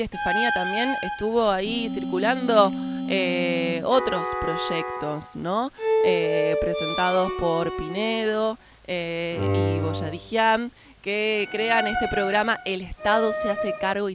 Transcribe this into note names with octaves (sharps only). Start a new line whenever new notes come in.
G#5 G6
F#3 C4
F#4 G#4 B4
A4
D5
D6
F#4
G2
F#5
D#5